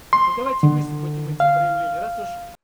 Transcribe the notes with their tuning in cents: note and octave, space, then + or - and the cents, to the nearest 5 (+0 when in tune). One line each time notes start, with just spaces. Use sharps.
C6 +10
D3 +25
F5 -10